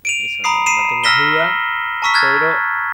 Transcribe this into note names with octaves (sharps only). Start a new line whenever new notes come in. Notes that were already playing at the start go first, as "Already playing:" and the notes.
D7 D#7 F7
A#5 B5 D#6 C7
B5 C7 D#7 E7
E6 F6 A#6 B6 E7 G7
A5 A#5 C#6 E6 B6
F6 F#6 G#6 A6